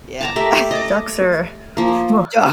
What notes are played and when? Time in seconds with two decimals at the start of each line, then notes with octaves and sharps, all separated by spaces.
0.21 A5 A#5 D6
0.36 A3 G4 A#4 E5
0.71 D#5 D6
1.77 F3 A#3